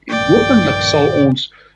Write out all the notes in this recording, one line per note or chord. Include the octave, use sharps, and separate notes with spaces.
A#1 G2 D#3 D5 G5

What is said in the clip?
En hopelik sal ons